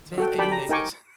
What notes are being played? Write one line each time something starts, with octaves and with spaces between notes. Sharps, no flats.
F#4 A4 G5
G4 D5 G5 A5 B5
A#5
D#4 A#4 G5 G#5 C#6 D6